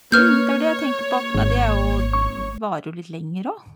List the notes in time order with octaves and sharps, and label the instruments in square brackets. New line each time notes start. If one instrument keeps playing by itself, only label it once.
[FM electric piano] A#3 [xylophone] B4 F6 G6 [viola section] C#5
[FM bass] G#1
[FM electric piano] C#6